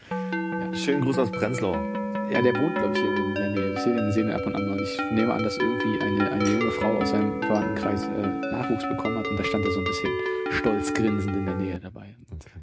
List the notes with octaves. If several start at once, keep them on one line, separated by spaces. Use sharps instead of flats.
F#3
E4
F#3
E4
E4
F#3
B4
B4
G#3
G#3
G#3
F#4
D4
G#3
F#4
F#4
D5
B4
C#4
D5
B4
B4
B4
B4
D4
B4
B4
F#4
F#4
F#4
D4
B4
A4
G#3
C#4
C#4
E4
G#3
C#4
C#4
C#4
C#5
C#4
C#4
A4
A4
A4
A4
A4
F#4
F#4
D4
D4
D4
A4
D4
F#3